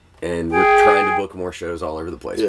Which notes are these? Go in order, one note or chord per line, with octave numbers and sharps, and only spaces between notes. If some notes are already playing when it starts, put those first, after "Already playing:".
G#4 G5